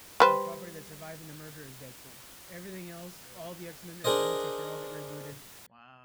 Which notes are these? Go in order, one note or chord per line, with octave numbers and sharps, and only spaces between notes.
G3 B4 C5
D4 G#4 A#4 C5 D#5